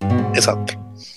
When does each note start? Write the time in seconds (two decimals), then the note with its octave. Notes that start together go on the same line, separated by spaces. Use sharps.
0.01 G2
0.10 B2
0.18 G#2